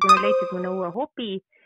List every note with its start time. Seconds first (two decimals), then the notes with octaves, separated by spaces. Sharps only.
0.02 D6
0.09 D#6
0.17 C5